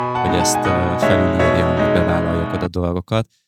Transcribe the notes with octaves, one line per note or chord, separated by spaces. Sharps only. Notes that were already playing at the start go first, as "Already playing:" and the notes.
Already playing: B2 G#5 B5
F#5 A5
G#3 D#4
F#5 A5
G#5
B2 D#5 F#5
G#3 D#4 C#5 E5
B2 C#5 E5
G#3 D#4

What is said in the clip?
hogy ezt felülírjam, vagy bevállaljak oda dolgokat,